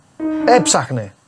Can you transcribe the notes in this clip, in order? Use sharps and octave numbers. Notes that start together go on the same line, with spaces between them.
D#4
D4